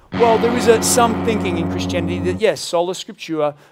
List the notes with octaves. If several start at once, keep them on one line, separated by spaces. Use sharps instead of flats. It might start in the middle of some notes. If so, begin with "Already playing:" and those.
F#2 F3